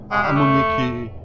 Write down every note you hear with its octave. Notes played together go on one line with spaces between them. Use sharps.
G#3
G3
A3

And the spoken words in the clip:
A, a Monique.